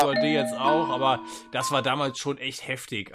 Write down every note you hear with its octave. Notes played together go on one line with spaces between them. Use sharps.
A#3 D#5
E4 A#5 B5 F#6
C6